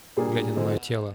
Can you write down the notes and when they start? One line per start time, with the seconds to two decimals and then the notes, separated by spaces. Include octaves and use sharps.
0.17 A#2 G3 A#3 D4 G#4
0.56 D3 F3 G#3 C4